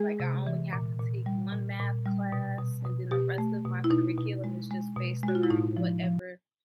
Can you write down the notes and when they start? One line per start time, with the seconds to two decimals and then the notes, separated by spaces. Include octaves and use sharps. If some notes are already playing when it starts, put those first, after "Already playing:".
Already playing: G#3 G#4
0.20 C3
0.47 E3
0.73 A#2
1.00 A#2
1.26 G3
1.53 A#2
1.79 A#2
2.06 G3
2.32 B2
2.58 B2
2.85 B2
3.11 B2 G4
3.38 A3
3.65 B2
3.84 E4
3.90 B2 D#4
4.17 B2
4.44 G#3
4.71 G#3
4.97 B2
5.23 G#3 F#4
5.35 F4
5.43 E4
5.50 A2 D#4
5.77 F3
6.03 F3